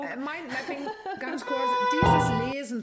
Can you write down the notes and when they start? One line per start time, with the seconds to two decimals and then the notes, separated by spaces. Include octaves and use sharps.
1.45 B4
2.02 A#1 E2 E3 G4 G#4 A#5